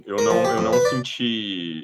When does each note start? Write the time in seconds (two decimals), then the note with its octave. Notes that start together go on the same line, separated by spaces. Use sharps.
0.18 A#4
0.30 F3
0.45 G4
0.58 F2
0.73 B4
0.85 D5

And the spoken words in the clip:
Eu não, eu não senti,